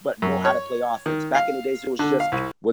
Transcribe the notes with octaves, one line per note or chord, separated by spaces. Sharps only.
F#2
C#5
D#3
F5
D3
F5
C2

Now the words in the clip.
but know how to play offense. Back in the days, it was just we're